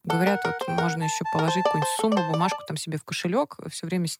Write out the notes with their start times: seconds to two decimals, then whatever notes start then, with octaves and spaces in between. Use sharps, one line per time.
0.09 A4 F#5
0.27 A#4
0.45 A#4
0.61 C5
0.68 G5
0.78 A#4 F#5
1.01 A5
1.25 A5
1.39 A#4
1.47 C5 A5
1.65 D5
1.82 C5
1.99 A4
2.12 D5
2.16 C5 A5
2.34 D5
2.39 A5
2.51 D5